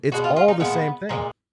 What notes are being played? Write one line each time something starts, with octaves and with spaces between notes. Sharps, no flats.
B2 G#3 F#4
F4
F4
D#4
A#2 F3 G#3 B3
A#2 F3 G#3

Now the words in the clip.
It's all the same thing.